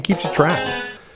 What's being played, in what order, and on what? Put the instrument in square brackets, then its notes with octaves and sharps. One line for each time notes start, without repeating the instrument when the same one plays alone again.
[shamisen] F3
F#3
G3
[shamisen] G#3 [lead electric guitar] C4
[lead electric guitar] B3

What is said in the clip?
keeps you trapped.